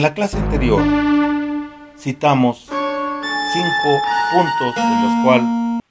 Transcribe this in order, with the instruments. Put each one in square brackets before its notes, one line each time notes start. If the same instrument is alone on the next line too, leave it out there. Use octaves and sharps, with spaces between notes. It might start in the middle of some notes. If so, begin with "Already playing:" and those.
[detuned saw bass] G#1
D4
[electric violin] D4 C#5
[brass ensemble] A4 G#5 [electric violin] A6
[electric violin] A#5 F#6
[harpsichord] A#3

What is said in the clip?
la clase anterior citamos cinco puntos en los cuales